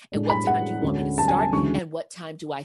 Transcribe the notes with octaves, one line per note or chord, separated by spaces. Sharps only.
A2 G#3 D4
B5
F#5
D2 D3 G#3 C#4
A5
G#5
A5
D2 C#3 E3 G#3 C#6